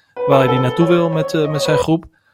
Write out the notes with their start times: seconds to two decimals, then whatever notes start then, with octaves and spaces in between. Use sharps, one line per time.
0.16 B4
0.32 A4
0.48 A4
0.80 C#5
1.13 C#5
1.44 D#5
1.54 C#5
1.65 B4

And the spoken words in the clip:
waar hij naartoe wil met, met zijn groep.